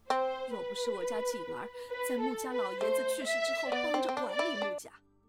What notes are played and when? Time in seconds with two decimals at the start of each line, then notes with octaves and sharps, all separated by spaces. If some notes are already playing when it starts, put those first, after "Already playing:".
0.10 C4 C5
0.55 B4
1.91 B4
2.21 A4
2.52 B4
2.81 A3 C5
3.27 E5
3.71 B3 D5
3.94 C4
4.01 C5
4.09 C4
4.17 D4
4.32 D5
4.39 E4
4.62 D4